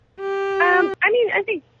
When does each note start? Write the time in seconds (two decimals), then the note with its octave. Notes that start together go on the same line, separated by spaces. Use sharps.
0.20 G4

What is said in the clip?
Um, I mean, I think